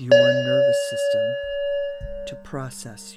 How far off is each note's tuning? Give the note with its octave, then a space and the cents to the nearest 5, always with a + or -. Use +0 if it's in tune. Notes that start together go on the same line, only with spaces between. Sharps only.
C#5 +40